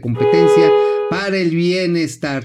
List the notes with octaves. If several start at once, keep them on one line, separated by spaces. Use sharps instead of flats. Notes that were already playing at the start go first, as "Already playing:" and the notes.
G#4 B4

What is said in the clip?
Competencia para el bienestar.